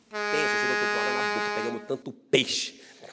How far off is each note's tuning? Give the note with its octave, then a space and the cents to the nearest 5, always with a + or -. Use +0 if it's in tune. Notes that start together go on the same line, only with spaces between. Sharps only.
G#3 +5